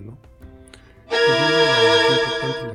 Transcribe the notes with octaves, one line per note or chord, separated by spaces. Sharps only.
E4 A#4 D6 G#6